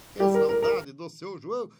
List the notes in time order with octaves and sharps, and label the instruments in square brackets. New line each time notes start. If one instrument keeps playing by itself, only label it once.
[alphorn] G3 [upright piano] G4
[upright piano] A#4
A#4
A#4